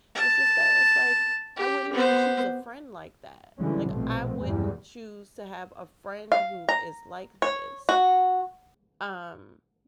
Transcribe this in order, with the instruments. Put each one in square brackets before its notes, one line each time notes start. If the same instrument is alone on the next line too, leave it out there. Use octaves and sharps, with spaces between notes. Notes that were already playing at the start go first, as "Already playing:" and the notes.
[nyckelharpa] A5
G4
B3 C5
[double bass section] A#2 D3 E3 G3 G#3 C#4
A#1 B2 F3 A3 C4
E2 G2 A#2 E3 G3 G#3
[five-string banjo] F5
A#5
C#5
F#4